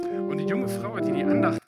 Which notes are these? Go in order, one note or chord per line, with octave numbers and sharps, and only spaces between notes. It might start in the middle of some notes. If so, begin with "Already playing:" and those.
Already playing: F4
G3
G3
G3
A#2
A#2
G3 E4
G3 F4
D4
A#2 E4